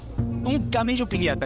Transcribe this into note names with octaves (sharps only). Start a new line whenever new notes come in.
B1 F#2 A#2 A#3
F2 A2 F3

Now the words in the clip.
un camello piñata.